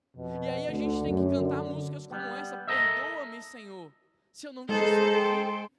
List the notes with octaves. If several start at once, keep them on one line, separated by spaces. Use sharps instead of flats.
F2 B2
D2 D3
F#2
D3
G3 B3
A4 A#4 D#5 E5
G#3 D#4 A4 B4 C5
C5 G5 C6